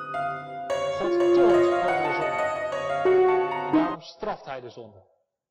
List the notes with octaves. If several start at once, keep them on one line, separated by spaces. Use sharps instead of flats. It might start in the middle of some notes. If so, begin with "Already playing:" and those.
Already playing: D#6 F#6
F5
C#5
F4
C#5
F5
C#5
D#5
F5
F#5
A5
D#5
D#5
D#5
C#5
F5
F#4 F#5
A5
A#5
D#4 C6